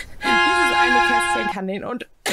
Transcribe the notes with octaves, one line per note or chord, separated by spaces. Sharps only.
F4 G#5